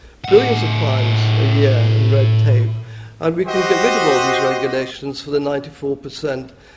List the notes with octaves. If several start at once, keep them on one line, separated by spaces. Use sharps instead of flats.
A2 F#5
F#4 G4 C5 D#5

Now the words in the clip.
billions of pounds a year in red tape, and we can get rid of all these regulations for the 94%